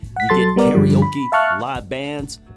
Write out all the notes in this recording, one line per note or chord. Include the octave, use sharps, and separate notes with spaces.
F#5 B6
F#3 A4 C6 A6
G3 B3 A#4 D5
G2 D3 F3 G3
B5
E5 F5 A5 C#6 F6 F#6